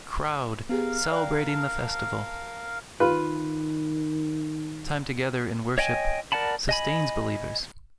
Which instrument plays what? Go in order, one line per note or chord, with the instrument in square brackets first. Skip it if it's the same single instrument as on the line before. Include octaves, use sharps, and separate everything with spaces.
[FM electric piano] B3 G4 G#4 [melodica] A#4 F5
[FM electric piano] D5 G5 F#6
A5
[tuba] D#3 [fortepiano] F4 B4
[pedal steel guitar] C#5 D#5 G5 G#5
A#4 D5 F#5 A5 B5
D#5 G#5 B5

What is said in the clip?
crowd celebrating the festival. Time together in worship sustains believers.